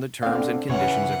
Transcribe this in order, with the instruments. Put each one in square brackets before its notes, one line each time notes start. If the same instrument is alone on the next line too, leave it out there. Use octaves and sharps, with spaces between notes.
[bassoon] D3 [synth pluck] C4 F5
[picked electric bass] C#3 [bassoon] E3 [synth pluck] C#5 F6 [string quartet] F#5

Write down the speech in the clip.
the terms and conditions of